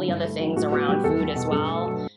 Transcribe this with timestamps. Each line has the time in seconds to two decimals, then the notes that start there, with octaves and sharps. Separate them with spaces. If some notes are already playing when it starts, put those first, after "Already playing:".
Already playing: D3 E4
0.08 G2
0.25 A3
0.40 F#3
0.56 A2 F#4
0.72 B3 F#4
0.88 G3 G4
1.04 E2 A4
1.20 G3
1.36 B2
1.52 G2 A4
1.68 A3
1.84 F#3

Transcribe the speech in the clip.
the other things around food as well.